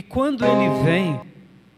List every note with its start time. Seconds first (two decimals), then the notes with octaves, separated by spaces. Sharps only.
0.42 C3 G#3 C4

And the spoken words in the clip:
quando ele vem,